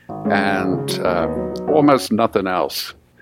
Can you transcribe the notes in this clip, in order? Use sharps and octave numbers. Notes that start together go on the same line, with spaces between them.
G#1
G#2 G#3 C#4
G#1
G#1
C#3
F#3
D#2
D#2 B3 D#4
F#3
F#3
G#1 C#4 F#4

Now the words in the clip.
and uh, almost nothing else.